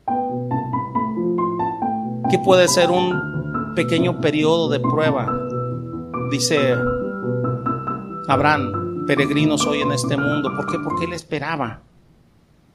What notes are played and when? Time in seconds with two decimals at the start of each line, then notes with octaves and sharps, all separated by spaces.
0.08 B3 G5
0.29 B2
0.51 C2 A5
0.73 C2 B5
0.95 A3 B5
1.16 F3
1.38 A2 C6
1.59 A2 A5
1.81 A3 G5
2.02 B2
2.24 C2 G5
2.46 C2
2.67 G3 B5
2.82 G5
2.90 D3
2.96 A5
3.11 D2 F6
3.33 D2
3.54 A3 E6
3.76 B2
3.97 C2
4.19 C2
4.41 A3
4.62 B2
4.84 C2 C6
5.05 C2 A5
5.27 B3 E6
5.49 B2
5.71 E2
5.92 E2
6.14 B2 D6
6.35 B3
6.57 B2 E6
6.72 F6
6.79 B3
6.87 E6
7.01 G3
7.22 B2
7.43 C2 E6
7.66 C2 E6
7.87 G3 E6
8.09 E3
8.30 G2 E6
8.51 G2
8.74 F3 E6
8.95 D3
9.17 D2 D6
9.38 D2
9.60 B3 D6
9.81 B2 C6
10.03 C2 D6
10.18 F6
10.26 C2
10.32 E6
10.46 G3 D6
10.68 D3 D6
10.90 F2 C6